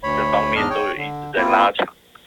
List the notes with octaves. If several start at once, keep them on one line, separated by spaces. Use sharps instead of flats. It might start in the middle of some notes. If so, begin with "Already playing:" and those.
D2 C#5 B5
E2 G#2 D4 D#5 F6
C#5 G5
D3
A#3 C4 E4 F4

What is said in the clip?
的方面都有一直在拉长。